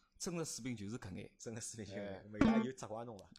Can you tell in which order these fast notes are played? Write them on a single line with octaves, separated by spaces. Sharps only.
C#4 A3 A#3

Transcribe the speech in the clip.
真个水平就是搿眼，真个水平就搿伊拉有责怪侬伐？